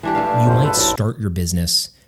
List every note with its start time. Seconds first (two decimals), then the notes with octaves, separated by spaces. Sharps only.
0.03 E3 D4 G4
0.15 G2 A3 F5
0.45 G#1 F2 G#2 F4 C5
0.64 A4 B4
0.77 A1 A#4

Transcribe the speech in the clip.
you might start your business